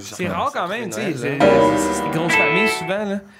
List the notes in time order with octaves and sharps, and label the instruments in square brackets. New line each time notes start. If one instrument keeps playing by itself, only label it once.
[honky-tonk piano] D#2 D#3 G3 [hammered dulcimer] E3 F#3 B3 [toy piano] D5 F5
[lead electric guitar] E4 A4